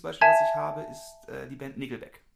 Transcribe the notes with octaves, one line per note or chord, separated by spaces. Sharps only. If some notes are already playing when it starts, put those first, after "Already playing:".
E5 G#5 A5 G#6